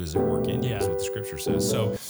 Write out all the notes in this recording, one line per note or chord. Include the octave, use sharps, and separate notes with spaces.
E1 E2 B2 A3 G4 B4
G4 B4
B1 A2 G3 G4 B4
A4 C#5
B4